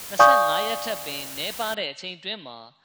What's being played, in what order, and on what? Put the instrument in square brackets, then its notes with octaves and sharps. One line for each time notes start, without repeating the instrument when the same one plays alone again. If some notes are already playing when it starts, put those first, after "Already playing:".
[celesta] D5 F5 G#5 C#6 D#6 G6